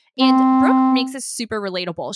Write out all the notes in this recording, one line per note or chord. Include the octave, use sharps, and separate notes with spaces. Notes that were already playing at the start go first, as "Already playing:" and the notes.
C4